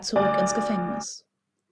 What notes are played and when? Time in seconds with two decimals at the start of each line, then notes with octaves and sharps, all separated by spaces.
0.16 D2 D5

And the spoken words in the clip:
zurück ins Gefängnis.